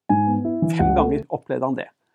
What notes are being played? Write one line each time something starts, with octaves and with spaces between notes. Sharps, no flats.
G#2 G#5
B3
E4
E3
C#2 F#5
A3